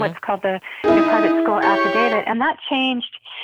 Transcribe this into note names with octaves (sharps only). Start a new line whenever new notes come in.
D#4 E4 G#4
G4 C#5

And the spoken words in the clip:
what's called the you know private school affidavit, and that changed.